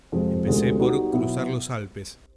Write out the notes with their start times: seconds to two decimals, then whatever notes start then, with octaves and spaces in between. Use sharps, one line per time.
0.12 F2 C3 F3 G#3 C4
0.46 D2 C3 F3 G#3 B3
0.80 G3 B3 D#4 F#4
1.13 B2 F#3 B3 E4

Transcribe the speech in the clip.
Empecé por cruzar los Alpes,